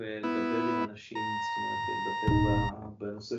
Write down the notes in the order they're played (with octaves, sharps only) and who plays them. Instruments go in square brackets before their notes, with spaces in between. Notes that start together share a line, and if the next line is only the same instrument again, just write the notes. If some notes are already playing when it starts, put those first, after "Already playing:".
[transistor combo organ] B3 E4
A#5
[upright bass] D#1 [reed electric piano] G#2 D#4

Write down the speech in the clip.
אה, לדבר עם אנשים, זאת אומרת, לדבר בנושא